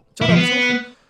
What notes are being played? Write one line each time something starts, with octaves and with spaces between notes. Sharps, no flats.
E4
F3
B3